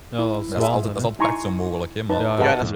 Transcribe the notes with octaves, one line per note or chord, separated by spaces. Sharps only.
E4
F4 G#4 E5
D#4 E4 G#5 A#5 C6 C#6
D#4 B4 A5
G4 B4 D#5 E5 F#5 A5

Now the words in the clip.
Ja, dat is dat, altijd, dat is altijd praktisch onmogelijk. Hè, maar, Ja, Ja, ja, dat is ja.